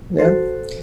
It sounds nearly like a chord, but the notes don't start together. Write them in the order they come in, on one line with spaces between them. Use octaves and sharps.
C5 A4 F#4